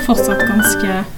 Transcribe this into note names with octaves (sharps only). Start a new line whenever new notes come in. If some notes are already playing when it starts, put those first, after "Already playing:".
Already playing: A6
G3 C4
G6
A#2 A6
F#6
G3 D4 G6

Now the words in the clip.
Fortsatt ganske